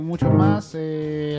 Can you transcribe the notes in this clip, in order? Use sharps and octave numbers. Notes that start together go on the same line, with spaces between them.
G#2 C3 D#3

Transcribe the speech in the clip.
muchos más eh,